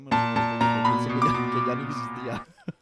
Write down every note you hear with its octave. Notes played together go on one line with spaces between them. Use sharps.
A#2 A5
A#2 A5
A#2 A#5
B2 B5
B2
D6
B2